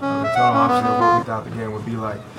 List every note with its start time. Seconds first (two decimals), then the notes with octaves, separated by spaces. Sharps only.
0.01 C#4
0.24 E5
0.35 F#5
0.53 C#4
0.68 B3
0.83 B3
1.00 F4